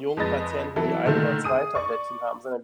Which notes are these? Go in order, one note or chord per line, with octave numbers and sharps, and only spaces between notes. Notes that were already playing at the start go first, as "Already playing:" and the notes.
F2 G#3 B4 D#5 A6
E3 F#3 E4 A4
A#2 D3 D#3 A3
G#4 D#6 D#7
D5 C#6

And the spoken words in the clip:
jungen Patienten, die ein oder zwei Tablettchen haben, sondern